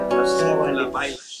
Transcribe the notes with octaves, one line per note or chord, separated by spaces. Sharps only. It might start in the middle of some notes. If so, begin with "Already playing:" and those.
Already playing: E3 G3
C#4 F#4
E3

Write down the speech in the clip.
No sé si es agua En la paila.